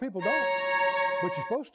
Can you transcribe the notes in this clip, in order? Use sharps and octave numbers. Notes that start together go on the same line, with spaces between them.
C#5 A#5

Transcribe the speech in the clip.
people don't, but you're supposed